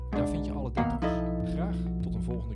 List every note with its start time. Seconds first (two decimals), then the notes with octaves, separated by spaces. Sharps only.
0.13 G#2 D4
0.77 D#3 A#3 B3 F5
1.02 F3 D#4 E4 A4 D#5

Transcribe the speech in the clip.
Daar vind je alle details. Graag tot een volgende